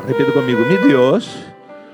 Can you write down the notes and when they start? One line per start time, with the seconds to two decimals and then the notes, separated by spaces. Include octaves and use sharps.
0.10 A#4
0.53 B4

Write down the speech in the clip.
Repita comigo: meu Deus